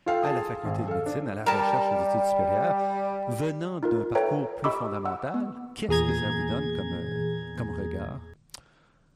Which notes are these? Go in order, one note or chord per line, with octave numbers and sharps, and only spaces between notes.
F4 A4 F5 G5
G#4 A5 D#6
G#1
A4 F5
D4
G3 A#4 A5
D#4 F4 A#4
A4 B4 C#5 E5 G5 A#5
G4 D#5 B5 C#6 D6 E6
F#5 E6
B3
E2 A#2 G#4 A#5 G#6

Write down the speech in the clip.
à la faculté de médecine, à la recherche aux études supérieures. Venant d'un parcours plus fondamental, qu'est-ce que ça vous donne comme, euh, comme regard?